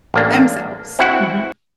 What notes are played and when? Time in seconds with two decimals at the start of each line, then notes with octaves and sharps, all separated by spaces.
0.14 A1 A#3 D4
0.99 C4 E4 F#4 F#5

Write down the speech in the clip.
themselves. Mhm.